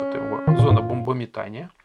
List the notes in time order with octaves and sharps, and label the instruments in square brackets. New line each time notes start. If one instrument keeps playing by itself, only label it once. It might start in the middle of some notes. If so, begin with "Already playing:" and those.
Already playing: [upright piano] C#4
[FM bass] D#3 [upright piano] F4
[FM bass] A#2
G#2